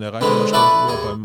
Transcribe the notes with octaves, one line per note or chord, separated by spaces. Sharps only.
D3 G#3 B3 C4
E4 A4 B4 D5 E5 C#6
D#2 G#4